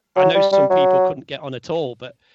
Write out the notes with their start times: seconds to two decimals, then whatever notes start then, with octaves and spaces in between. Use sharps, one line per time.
0.17 F#3
0.35 G3
0.52 G3
0.70 F#3